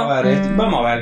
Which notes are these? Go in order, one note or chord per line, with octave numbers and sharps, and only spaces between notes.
G3